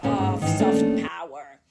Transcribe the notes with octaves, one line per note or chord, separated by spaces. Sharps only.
D2 A#2 C#4
G#2
D#3 E3
A3 A#3 C#4 D4